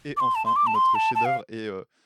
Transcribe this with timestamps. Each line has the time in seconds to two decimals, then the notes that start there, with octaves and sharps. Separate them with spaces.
0.17 D6
0.20 C6
0.35 A5
0.46 C6
0.56 D6
0.67 A5
0.75 C6
0.95 A5
1.15 A5
1.25 F5